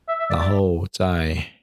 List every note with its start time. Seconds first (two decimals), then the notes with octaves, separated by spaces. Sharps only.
0.08 E5
0.19 E5
0.30 D5
0.41 D5